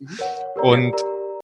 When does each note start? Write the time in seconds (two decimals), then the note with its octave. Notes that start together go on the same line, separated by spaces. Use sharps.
0.19 A#4 C#5 F#5
0.56 G4 A#4 D5 A#5
0.93 G4 A#4 D5 A#5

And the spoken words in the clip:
Mhm. Und